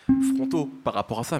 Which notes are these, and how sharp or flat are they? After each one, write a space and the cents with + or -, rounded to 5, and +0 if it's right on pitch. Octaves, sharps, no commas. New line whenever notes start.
C4 +35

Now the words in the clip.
frontaux par rapport à ça.